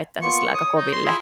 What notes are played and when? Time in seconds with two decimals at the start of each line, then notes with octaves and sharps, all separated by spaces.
0.22 A#3 B3 F4 C#6
0.54 C#5 D#6
0.77 D#4
0.92 C6
1.05 E4 F4 G#4 D#6